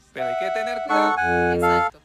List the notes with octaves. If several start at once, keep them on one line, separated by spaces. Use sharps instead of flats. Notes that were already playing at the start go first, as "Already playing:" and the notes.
E5 F#5
G#3 D#4 A4 F#5 C#6
F2 F#5 G#5
A4 F5